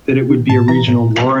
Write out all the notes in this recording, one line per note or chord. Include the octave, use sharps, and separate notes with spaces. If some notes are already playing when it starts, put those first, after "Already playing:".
C3
D#3
A2 A5
E3 A#5
A2